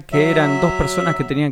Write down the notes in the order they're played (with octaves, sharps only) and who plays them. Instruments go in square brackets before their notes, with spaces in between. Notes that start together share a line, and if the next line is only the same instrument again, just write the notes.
[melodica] F#3 E5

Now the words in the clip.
que eran dos personas que tenían